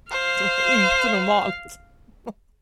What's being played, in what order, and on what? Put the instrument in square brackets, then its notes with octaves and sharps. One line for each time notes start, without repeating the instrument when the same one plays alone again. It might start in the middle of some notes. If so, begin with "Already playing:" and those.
[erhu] C5 [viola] F5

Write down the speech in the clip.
det var inte normalt.